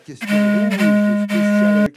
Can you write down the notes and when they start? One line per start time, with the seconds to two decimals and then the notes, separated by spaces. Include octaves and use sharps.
0.21 A#3
0.27 G#3
0.70 G3
0.78 G#3
1.29 G#3